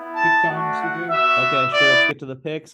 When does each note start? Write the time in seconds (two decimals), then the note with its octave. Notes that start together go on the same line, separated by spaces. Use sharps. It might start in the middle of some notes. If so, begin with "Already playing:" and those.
Already playing: B3 E4
0.16 A5
0.47 A3 D4 F#4
0.78 F#5
1.10 B3 F#4 E5
1.72 B3 E4 D5